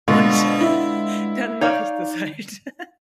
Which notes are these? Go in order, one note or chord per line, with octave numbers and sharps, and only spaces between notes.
B2 D3 G#3 B3 F4
E4
D#4 C#5 D5 F5